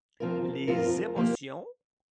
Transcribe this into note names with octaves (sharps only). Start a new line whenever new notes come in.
F2 F3 C4 F4 A#4
F2 F3 C4 F4 A#4
F3 A#3 G4